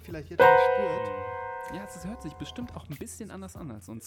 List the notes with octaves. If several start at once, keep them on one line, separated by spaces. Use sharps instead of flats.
B4 C5 F#5 A#5